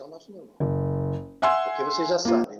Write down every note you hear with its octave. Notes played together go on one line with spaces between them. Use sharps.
F#1
E5 F#5 G#5 C6 E6
A#3 F4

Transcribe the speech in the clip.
é o nosso normal. Porque vocês já sabem,